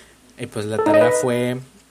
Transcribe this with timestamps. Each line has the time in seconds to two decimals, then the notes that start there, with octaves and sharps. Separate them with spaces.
0.79 A4
0.86 D#4
0.94 D#5
1.01 B4